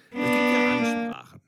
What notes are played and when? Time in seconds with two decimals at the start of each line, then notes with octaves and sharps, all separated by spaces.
0.15 B3 D4
0.81 A#3